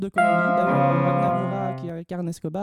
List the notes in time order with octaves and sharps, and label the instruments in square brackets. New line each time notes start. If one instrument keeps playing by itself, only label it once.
[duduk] F3 [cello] G#3 E5 [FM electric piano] F5
[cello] C#3 B3
C3